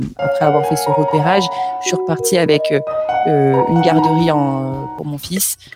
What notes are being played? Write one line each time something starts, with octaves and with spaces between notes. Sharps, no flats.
C#5 F5
F#5
A#4
G#5
C#5 A#5
A#5
F#5
B5
F#5
F#4
A#4
D#5
D#5 D#6
F#5
D#5
B4 A#5
F#5
D#4
A#5